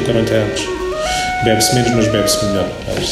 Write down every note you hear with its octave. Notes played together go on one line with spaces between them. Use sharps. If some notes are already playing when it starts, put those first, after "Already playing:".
Already playing: G4
D#4
F#4
D#4
F#4
D#5
F#5
F#5
D#5
D5
D#5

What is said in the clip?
40 anos. Bebe-se menos, mas bebe-se melhor.